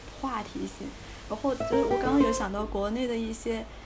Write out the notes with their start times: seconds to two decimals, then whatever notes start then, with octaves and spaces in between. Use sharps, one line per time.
1.60 E5
1.72 A#4
1.91 G4
2.05 D3
2.20 C5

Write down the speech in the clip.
话题性，然后就是我刚刚有想到国内的一些，